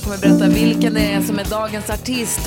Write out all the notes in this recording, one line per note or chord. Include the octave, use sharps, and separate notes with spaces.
F3 A#3 D4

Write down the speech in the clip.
kommer berätta vilken det är som är dagens artist.